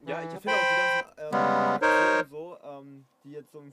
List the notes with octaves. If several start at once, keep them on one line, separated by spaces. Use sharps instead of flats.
E3
C5 G5 B5
C#3 G3 G#3 B3
D#4 A#4 C5 C#5